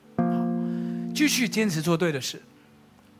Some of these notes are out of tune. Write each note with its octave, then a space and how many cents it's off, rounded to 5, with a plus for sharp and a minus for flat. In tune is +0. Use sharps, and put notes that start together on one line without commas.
F3 +0 A#3 +0